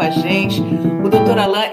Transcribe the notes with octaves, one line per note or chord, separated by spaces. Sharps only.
E3 G5
E3
G3
A2
E3
E3
E3
G3
A2 G5
G3